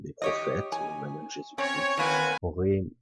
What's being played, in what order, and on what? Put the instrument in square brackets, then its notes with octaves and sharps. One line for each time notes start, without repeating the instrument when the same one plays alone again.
[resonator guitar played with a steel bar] G4 C#5 D#5
G#5
[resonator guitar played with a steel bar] C4 C#4 [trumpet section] C#5
[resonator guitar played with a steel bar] D#3 A#3 C4 [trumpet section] F#4 B4 G#5